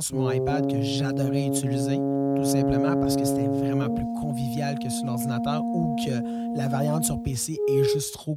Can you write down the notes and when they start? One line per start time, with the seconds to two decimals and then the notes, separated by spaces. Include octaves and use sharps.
0.12 C3
0.50 C#3
1.61 C#3
3.85 A#3
6.08 A#3
7.57 G#4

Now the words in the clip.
sur mon iPad que j'adorais utiliser tout simplement parce que c'était vraiment plus convivial que sur l'ordinateur ou que la variante sur PC est juste trop